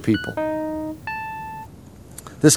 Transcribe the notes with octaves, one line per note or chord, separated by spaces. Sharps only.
F#6
D#4
A5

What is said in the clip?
people. This